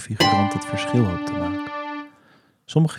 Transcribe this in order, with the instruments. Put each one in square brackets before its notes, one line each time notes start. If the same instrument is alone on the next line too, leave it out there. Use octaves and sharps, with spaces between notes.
[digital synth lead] D4 [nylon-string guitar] D5 G5 [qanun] B5 C6